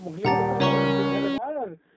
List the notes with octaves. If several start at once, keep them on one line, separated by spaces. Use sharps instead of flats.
D#1 G3 G4 A#4 F#5 A5 A#5 A6
C#2 C#4 C#5 A#5 C#6